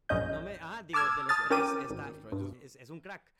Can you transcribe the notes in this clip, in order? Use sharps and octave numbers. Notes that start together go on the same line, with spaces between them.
A#1 F#2 C#4 D#5 G6
A5 D6 E6 F6 G#6
A5 D#6 F6 A6
C#4 A#4 G5 D6 D#7
G#1
G2